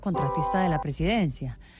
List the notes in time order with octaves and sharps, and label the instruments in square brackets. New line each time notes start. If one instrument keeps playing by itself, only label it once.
[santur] C4 G4 B4